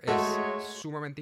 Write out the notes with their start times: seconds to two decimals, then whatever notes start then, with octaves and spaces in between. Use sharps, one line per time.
0.08 G#3 A3 F#4 C#5